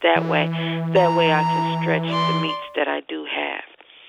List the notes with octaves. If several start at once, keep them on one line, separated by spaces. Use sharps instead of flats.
E3
A#5
D5 C6